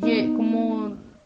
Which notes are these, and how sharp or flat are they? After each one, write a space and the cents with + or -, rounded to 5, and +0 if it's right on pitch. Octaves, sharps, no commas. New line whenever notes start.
B3 +0 D#4 +0